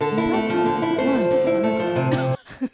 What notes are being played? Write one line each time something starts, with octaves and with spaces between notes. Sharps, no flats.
D3 A4
E4
A3
F3
D3
E4
A3 C5
F3
D3
E4
A3
F3
C3
C3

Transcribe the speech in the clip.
ファッションだけちゃんとしとけばなんとかなるみた